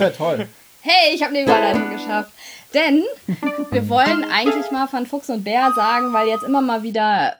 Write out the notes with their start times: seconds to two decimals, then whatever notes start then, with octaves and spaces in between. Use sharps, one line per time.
1.47 E4 G#4 A4 B4 C5
1.74 B3 D4
3.43 D4 D5
3.72 G#2
4.04 G#3 D#4 C6 F6 E7
4.46 G#4 A4 E5 F5
5.62 D#6